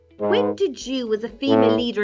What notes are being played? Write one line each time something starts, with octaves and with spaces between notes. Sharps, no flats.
G#2
A2